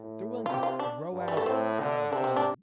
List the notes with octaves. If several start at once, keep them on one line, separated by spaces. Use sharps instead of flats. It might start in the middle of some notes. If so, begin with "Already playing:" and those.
Already playing: A2
C3 F4
G4
F4
D4
G2
G3
A3
A2 C4
D3
C3 D4
C4
D4